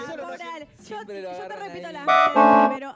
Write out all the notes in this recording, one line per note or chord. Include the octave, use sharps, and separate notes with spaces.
D#5 E5 F#5 D6 D#6
A3 C#4 D4 C5